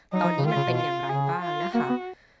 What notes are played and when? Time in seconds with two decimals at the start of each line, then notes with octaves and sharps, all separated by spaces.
0.13 F#3 D#4
0.24 F3
0.38 C#3
0.45 D#3 F4
0.56 C#3
0.67 B2
0.77 F4
1.09 C#3 G#4
1.42 F4
1.74 A#3 F#4
1.90 B3